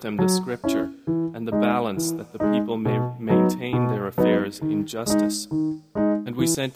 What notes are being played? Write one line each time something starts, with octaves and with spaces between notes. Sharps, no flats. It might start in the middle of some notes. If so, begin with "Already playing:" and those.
F#3
C#4 E4
E3
G#3 D#4
E3
G#3 D#4
B2
F#3 B3 D#4
B2
F#3 B3 D#4
D#3
G#3 D#4
D#3
G#3 D#4
E3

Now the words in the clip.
them the scripture and the balance that the people may maintain their affairs in justice. And we sent